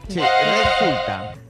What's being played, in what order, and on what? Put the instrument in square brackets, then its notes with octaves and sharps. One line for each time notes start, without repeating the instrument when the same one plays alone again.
[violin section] C5 D#5 F5 F#5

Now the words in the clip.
Sí, ¿Qué resulta,